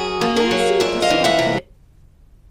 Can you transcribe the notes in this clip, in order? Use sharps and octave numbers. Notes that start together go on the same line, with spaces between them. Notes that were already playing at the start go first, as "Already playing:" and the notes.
Already playing: F#2 F#4 G#4
A#3
G#4 A#4
F#3
F2 D5 E5
D#5 F5
E3
E5 F#5
C3